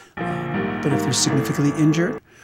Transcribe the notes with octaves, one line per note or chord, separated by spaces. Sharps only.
A#1 A#2 F3
A#1 G#2 D#3 G3 A#3
G#2 D#3 G3 A#3
G#1 E3 A3